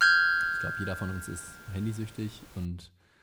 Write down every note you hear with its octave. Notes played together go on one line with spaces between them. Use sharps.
F6 G6 G#6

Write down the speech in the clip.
ich glaube, jeder von uns ist handysüchtig und